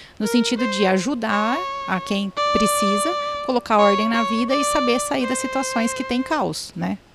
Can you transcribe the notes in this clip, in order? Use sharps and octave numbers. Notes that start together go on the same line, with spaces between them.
A#4
C5
C#5
D5
C#5
C#5
D5
C5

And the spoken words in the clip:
no sentido de ajudar a quem precisa colocar ordem na vida e saber sair das situações que tem caos, né?